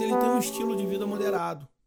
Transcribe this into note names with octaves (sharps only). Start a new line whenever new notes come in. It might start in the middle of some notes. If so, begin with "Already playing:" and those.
Already playing: E3 A3 C#4 G4
B3
E3 A3 C#4 G4
E3 G3 B3 F#4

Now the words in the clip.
ele tem um estilo de vida moderado.